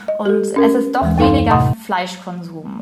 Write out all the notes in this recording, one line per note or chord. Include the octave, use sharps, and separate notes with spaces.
D#5
G4 A4
C#4 A#4
D#2 E3 G#3
F#2 D#4 A4 F5 C6
A2 C3 D#5 F#5 C6 D#6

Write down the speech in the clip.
Und es ist doch weniger Fleischkonsum.